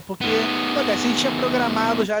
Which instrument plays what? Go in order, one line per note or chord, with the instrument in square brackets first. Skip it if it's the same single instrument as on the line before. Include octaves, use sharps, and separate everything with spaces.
[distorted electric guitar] D#3 B3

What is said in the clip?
Porque o que acontece? A gente tinha programado já